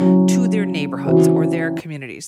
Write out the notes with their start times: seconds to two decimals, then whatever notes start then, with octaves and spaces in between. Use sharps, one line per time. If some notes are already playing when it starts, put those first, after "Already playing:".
Already playing: C#3 F#3 C#4 E4
1.05 C#3 E3 C4 F#4